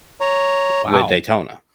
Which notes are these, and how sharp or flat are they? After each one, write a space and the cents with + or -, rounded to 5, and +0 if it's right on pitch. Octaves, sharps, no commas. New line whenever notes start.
C#5 +0 A#5 +0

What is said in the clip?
wow. with Daytona.